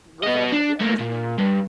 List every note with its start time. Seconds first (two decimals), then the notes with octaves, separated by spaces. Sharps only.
0.23 B3 D#5
0.52 D4
0.80 A3 A#3
0.99 A#2
1.38 G2